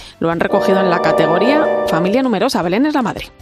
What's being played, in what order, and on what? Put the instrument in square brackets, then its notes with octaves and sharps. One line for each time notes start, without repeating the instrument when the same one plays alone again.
[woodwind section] D#2 B2 A3 D#4 D5